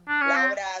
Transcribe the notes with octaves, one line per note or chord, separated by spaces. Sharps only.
D4
C#4
C4